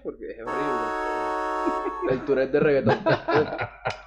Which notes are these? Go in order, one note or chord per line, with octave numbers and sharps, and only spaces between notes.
D#4 F#4 A4 C#5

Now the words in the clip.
Porque es horrible. o sea, el Tourette de reggaetón.